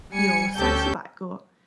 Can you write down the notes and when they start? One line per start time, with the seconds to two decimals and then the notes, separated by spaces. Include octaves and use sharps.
0.12 G3 G#5 C#7
0.56 D2 C#4 G4 A4 G6